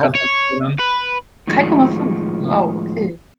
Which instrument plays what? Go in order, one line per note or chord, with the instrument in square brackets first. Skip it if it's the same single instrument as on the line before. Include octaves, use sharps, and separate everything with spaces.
[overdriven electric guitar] C#5
B4
[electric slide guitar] A2 D#3 F3 G#3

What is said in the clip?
ganz am Anfang. 3,5. Ja. Wow, okay.